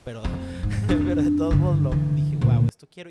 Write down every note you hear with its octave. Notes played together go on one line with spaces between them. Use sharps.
F2
G#2
F2 D4
G2 D3
D3 E3
D2 A#2